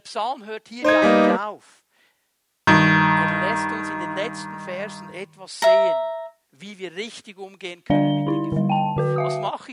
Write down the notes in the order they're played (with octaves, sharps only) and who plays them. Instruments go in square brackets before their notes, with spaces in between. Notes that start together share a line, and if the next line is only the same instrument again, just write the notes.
[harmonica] D#4 [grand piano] C5 G#6
[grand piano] G3 A#3 B3
[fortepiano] G2 D#3
[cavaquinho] E5 A#5
[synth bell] D3 G3 D4 D5 F5 G7
D#4 E4
D3 G3
G5 A5
D3 F#4 B4
E5 F5 D#6